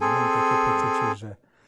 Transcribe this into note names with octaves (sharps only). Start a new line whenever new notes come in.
C4 G#4 A4 G#5